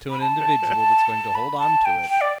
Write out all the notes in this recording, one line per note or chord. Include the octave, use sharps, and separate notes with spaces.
B5
A5
B5
A5
G5
G5
D5